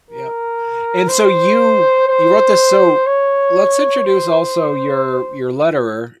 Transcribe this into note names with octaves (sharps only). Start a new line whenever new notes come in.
A#4
C5
C5
C#5
C5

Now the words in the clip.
Yep. And so you you wrote this. So let's introduce also your your letterer.